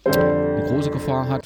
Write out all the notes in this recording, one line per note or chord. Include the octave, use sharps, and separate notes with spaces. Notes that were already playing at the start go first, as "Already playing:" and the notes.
F2 D3 G3 C5